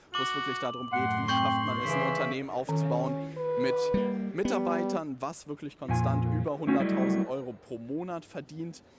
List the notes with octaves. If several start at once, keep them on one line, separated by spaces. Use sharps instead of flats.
F#4 D6 F#7
F#2 A2 F#5 C6
C4 C#6 G6 F#7
C#3 E3 E5
D#3 C#4
B4
G3 A#3
G3 B3
F2 A#2 G#5
A3 C#4 F#4
F#3 G3 A3 E4 D5 D#5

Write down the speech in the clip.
wo es wirklich darum geht, wie schafft man es, ein Unternehmen aufzubauen mit Mitarbeitern, was wirklich konstant über 100.000 Euro pro Monat verdient.